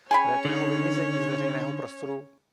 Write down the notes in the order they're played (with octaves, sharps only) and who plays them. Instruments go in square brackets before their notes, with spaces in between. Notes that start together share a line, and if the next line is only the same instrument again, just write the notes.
[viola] C#4 C#5 [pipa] G#4 G5 B5 [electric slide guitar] G#5
[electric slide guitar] D3 D#4